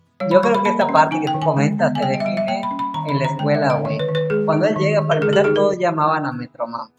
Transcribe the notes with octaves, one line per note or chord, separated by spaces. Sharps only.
G3 C#5
B5
G3 C#6
B5
A#3 B5
A#5
C#4
A#5
D#4 G#5
G5
D#3
G#5
G#3
B3
G#5
G3 G5
D#5
E5
G3 D#5
E5
A#3 G5
B5
C#4
B5
D#3 A#5
B5
D#3
A#5
G#3 G5
E5
C#4
D#5
D#3 C#5
B4
D#3
B4
G#3 G#4
D#4
D#3
D#3
A#4
G#3 G#4
G4
D#4 G#4
A#4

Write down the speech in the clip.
Yo creo que esta parte que tú comentas se define en la escuela, güey. Cuando él llega, para empezar, todos llamaban a Metroman.